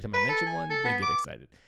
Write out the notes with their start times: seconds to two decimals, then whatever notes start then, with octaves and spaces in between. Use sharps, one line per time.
0.14 B4
0.29 A4
0.46 G#5
0.70 A4
0.85 B3
1.02 D6